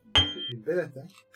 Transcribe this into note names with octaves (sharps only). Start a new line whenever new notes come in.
G7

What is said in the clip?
Une belle attaque.